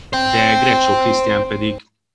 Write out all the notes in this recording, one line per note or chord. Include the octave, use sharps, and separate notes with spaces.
C5 G5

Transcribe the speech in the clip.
de Grecsó Krisztián pedig